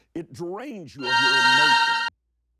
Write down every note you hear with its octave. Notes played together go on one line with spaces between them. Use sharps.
A#5 F6 G6